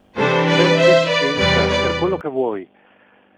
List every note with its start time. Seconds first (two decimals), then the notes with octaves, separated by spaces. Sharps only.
0.16 C3 E3 G3 D4 A4 C5
0.47 B4 D5
0.77 C5 E5
1.07 B4 D5
1.38 E2 C3 E3 G3 B4 D5
1.68 B4 D5